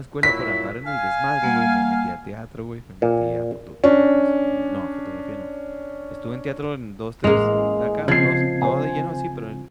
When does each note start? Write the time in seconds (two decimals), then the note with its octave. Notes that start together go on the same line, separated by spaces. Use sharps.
0.23 A#2 F#3 E4 B6
0.86 F5 G#5
1.42 G3 A#3 F#5
3.02 A#2
3.84 C#4 D4
7.24 A1 G#3 A#3 G#4 F7
8.08 C#3 F3 C4 G#6 C7
8.62 C5 G#5